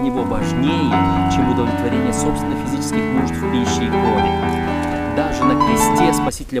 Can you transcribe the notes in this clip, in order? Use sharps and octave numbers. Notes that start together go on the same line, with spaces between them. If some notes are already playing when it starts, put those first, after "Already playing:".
Already playing: B3
F#2
E3
F#2
F#2 F#5
F#2
F#2
D4
A3
D3
D3
D3
A3
E2
G3
E2
G3 G5
A5
E2 G5
E2
D4
D4
D4
D3 C#6
B5
A3
A5
D3
F#5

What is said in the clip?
него важнее, чем удовлетворение собственных физических нужд в пище и крови. Даже на кресте Спасителя